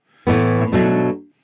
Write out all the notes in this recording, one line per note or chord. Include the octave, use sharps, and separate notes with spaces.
A2 E3 B3
B2 F#3 A3 D4